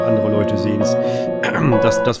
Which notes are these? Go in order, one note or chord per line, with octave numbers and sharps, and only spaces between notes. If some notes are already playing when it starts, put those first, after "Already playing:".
Already playing: F3 C#5 D#5
A#2
F3
A#2
B2 C#5 D#5
B2
F3
A2
F3 B4 C#5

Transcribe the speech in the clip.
andere Leute sehen's. Das, das